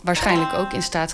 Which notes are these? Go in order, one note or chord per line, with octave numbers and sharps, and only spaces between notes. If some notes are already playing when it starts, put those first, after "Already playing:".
D#3
F3
G#3
C4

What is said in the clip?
waarschijnlijk ook in staat